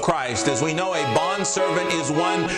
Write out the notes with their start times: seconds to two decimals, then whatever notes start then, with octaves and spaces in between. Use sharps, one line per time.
0.31 E4 C#5 F#5
0.92 G#4 C#5 E5 G#5
1.53 E4 G#4 C#5
2.13 E4 G#4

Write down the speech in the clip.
Christ. As we know, a bondservant is one